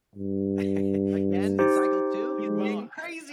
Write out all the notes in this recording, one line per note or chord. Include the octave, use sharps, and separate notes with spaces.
G2
D#4 G4 C5
G#3